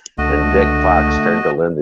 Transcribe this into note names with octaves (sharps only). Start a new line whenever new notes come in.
C#2 D3 A3 F#4 D#5